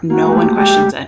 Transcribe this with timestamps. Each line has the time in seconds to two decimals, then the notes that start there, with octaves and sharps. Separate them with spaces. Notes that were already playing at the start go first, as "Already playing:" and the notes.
0.09 A#3 F#4
0.25 G#3
0.32 A3 G4
0.56 G#3 G4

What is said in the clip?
No one questions it.